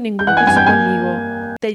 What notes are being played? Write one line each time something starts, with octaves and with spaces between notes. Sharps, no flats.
G6
E3 F#5 F#6
G#5 G#6
G2 G#5 G#6
G5 G6
A#3 G#5 G#6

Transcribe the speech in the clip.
ningún curso conmigo, te